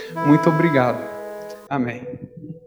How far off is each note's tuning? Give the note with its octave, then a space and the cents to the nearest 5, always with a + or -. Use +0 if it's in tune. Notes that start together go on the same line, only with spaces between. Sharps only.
E4 +0
G#3 +5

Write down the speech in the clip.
Muito obrigado. Amém.